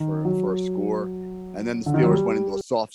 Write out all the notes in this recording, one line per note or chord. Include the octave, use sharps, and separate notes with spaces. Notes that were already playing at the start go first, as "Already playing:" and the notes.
Already playing: D#3
F#3
D3
D#3
F#3
G3